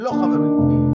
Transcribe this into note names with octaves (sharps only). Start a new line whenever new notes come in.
D#2 D4
D#3
F1